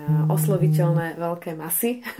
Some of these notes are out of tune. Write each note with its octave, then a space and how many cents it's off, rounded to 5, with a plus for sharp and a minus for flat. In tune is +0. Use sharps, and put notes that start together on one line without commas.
D#3 -10
D#3 -15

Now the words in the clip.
osloviteľné veľké masy